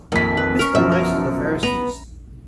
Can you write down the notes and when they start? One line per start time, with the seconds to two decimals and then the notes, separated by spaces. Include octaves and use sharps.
0.12 A#1 F2 D#3 B6
0.37 B4
0.59 C#4 A#4
0.75 F#2 B2 F3 E5
0.92 A#4
1.63 B3 A#5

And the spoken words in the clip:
This is the mindset of the Pharisees.